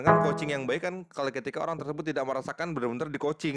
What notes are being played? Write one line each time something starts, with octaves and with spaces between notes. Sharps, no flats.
E3 G#3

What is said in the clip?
Kan coaching yang baik kan kalau ketika orang tersebut tidak merasakan benar-benar di coaching.